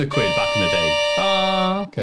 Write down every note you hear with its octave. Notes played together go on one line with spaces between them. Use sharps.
D5 A#5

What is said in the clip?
the quid back in the day. Oh, okay.